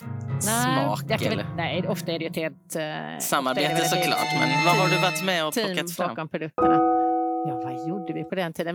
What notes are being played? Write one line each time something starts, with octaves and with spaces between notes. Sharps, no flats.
G#2 C3 G#3 A#3
F2 C#3 A3
E3
G1 F2 A2 E3
C#6 G6
E3 F#3 A#3 D#4 F4
D#3 F#5
A5 C7
D#5 E6
E4 B4 F#5 D#6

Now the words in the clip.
smak? jag kan eller? väl, nej, ofta är det ett helt... eh, Samarbete såklart, men vad har du varit med och plockat fram? bakom produkterna. Ja, vad gjorde vi på den tiden?